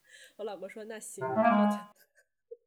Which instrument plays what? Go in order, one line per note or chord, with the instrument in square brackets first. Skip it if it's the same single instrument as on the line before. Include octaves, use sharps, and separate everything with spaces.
[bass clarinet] C3
A2
A3
A#3
G#3